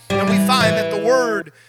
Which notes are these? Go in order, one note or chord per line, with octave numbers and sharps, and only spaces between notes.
G3
E3
E3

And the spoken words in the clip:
And we find that the Word